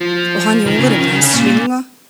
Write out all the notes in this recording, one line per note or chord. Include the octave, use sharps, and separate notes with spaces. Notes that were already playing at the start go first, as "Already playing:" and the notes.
Already playing: F3
D#3
C#3
D#3
D#3
C#3
A#2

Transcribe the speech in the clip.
Og han gjorde det med den slynga